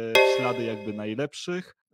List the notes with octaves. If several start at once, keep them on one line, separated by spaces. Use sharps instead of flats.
G4 C5 D5 D#5 A5 C7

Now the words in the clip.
w ślady jakby najlepszych,